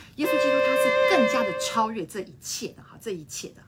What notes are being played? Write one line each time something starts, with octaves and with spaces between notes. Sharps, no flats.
C5 D5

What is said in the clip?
耶稣基督他是更加的超越这一切的，哈，这一切的。